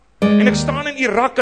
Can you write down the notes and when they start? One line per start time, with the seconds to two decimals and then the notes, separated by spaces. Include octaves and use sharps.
0.22 G#3 D5
0.48 D#2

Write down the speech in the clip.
En ek staan in Irak